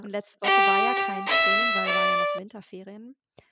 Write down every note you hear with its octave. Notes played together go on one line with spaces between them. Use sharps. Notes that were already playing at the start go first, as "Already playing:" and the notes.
G4
E5
D5